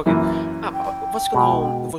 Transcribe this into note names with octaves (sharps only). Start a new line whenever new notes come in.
F#2 E3 A#3
G5
B2 G#3 A#4